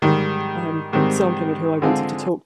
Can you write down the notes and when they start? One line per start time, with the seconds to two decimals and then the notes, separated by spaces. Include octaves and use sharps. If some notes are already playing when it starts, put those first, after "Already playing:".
0.02 G#2 D#3 G3
0.93 G#2 D#3 G3 C4
1.82 D3 G#3 C4 F4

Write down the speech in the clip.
um, sampling of who I wanted to talk